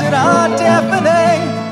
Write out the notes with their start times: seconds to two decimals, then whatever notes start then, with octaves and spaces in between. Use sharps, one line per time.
0.21 E3 B3 C#4
0.36 A#5
0.51 C#5 F5 F#5
0.64 B2 A3 G5
0.76 C#3